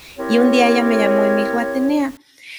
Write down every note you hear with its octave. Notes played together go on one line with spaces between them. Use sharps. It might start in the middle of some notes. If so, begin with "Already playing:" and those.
C4 E4 G4 A#4 C#5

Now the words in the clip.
y un día ella me llamó y me dijo, Atenea,